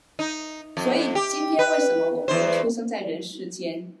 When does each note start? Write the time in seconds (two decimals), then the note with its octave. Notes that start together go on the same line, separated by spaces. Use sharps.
0.19 D#4
0.77 F2
1.15 G4
1.59 B4
2.28 E2 C5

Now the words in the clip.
所以今天为什么我们出生在人世间？